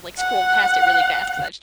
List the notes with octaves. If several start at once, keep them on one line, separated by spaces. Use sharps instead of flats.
F#5